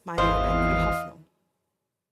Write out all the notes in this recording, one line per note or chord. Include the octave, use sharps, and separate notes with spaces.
G#1 E2 E3 C5 D#5 F5